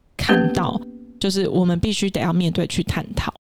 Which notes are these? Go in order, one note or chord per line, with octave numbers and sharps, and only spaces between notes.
A#3 B3 C#4 G4 B4